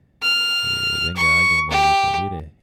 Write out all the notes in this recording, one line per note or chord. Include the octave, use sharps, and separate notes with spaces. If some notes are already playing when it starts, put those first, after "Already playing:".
F6
C#6
G4